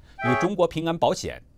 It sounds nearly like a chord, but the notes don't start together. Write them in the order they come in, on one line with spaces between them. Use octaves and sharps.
G5 E5 G#4 C#5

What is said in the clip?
与中国平安保险